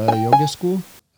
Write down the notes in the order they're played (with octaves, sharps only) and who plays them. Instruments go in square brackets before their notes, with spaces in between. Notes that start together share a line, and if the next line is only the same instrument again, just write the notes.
[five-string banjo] G#5
G5
G#5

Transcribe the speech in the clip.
joggesko.